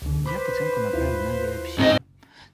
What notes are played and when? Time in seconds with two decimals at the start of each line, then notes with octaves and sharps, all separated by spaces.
0.02 C#2 D3
0.26 B4 C5 B5 D6 B6
0.93 D#2 E4 F4
1.78 G#2 C4 D#4 G#4 C5 D#5